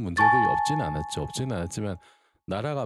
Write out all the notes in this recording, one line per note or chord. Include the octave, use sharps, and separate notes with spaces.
G#5 A5 C#6 A6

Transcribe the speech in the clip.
문제들이 없지는 않았죠. 없지는 않았지만 나라가